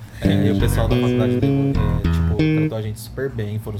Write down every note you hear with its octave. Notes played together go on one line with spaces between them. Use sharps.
G2
F#1
B2
C#3
E1
E2
D#3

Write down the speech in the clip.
É, e o pessoal da faculdade levou, é, tipo, tratou a gente super bem, foram